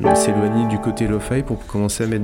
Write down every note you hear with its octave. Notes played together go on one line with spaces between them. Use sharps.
A3 G4 D5 G5 G#5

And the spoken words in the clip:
s'éloigner du côté lo-fi pour commencer à mettre